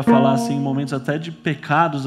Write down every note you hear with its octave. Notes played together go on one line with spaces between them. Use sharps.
A#3 A#4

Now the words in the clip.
a falar assim, em momentos até de pecados,